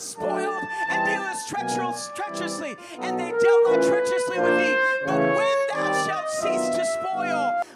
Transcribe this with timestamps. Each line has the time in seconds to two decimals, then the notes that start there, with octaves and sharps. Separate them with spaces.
0.18 F#3 A3 D4 A5
0.87 E3 G3 C4 D#4
1.57 B2 F#3 A#3 G#5
1.91 D5
2.26 E3 G3 C4 E4
2.96 B2 F#3 B3 D#4 A4
3.30 A#4
3.64 E3 A3 C#4 F4 B4
4.33 A#2 F3 A#3 D4 F4 C5
5.03 C#3 E3 A3 C#5
5.72 D#3 G3 C4 D5
6.08 D#5
6.42 D#3 F#3 B3 D4 F4 E5
7.11 D3 G3 B3 D#4 F5